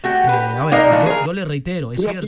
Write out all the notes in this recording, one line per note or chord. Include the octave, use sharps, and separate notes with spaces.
A3 F#4 G4
G4 B4
G#3 A#3 D#4 A#4 D5 F5
E3 F3 A3
G#4 A#4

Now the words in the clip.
Eh, a ver, yo, yo le reitero, es lo cierto.